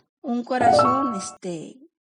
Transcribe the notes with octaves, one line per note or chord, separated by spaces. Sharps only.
F5
F#5
D5
E6
C#6